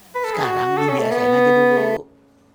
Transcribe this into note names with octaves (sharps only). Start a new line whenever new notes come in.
B4
A4
G#4
F#4
A4
C#4
A3
B3
A3